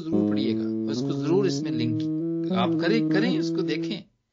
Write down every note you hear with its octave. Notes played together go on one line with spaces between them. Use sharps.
G#2
A2
B2
C#3
D#3
E3
F#3
E3
D#3
E3
D#3
D#3
F#3
D#3
E3